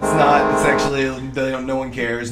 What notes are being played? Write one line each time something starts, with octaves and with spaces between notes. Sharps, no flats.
D#3 G#3 A3 C4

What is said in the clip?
It's not. It's actually they don't, no one cares.